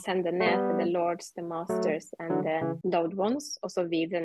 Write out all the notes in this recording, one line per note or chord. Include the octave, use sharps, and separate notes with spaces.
A3
G3 B3
F#3 A3
D3 F#3
C#3 E3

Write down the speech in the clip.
sender det ned til The Lords, The Masters and The Loved Ones, og så videre